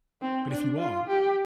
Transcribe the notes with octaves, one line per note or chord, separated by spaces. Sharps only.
C4
D4
F4
G4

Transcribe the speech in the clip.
but if you are,